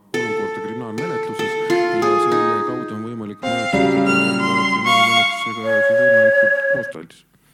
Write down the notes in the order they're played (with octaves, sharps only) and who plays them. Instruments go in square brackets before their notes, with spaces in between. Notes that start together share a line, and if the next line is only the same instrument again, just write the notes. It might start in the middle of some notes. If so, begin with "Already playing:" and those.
[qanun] A4
A4
A4
F4
G#4
D#4
[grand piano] C4 [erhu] F5
[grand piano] C#3 F#3 G3
[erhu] F6
C6
[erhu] F5 [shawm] C#6
[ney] C#5